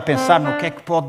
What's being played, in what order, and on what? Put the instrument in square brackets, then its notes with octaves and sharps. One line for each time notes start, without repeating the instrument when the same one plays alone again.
[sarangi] C4
D4